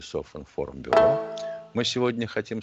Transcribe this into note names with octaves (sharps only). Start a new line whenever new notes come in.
E3 A3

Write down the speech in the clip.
Софинформбюро. Мы сегодня хотим